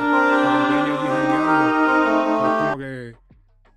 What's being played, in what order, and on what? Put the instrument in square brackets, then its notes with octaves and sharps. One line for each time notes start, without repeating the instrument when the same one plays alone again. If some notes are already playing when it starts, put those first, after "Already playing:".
Already playing: [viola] D4 [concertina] A#4
[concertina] C4
G4
C4
C4
C4
[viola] D#4 [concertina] G4
[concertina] G4
A#4
A#4
C4
A3
A3
G4